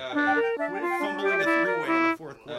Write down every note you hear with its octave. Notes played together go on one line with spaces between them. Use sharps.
G5
D4
G5
A#4
G5
D4 E5
G5
F4
G5
D4
A5
G4 D5
E5
D5
E4
A#4
E4